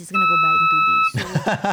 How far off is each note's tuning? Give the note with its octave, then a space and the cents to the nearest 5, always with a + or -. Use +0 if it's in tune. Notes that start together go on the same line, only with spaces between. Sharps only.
E6 -20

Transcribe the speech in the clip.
It's gonna go bad in two days. So,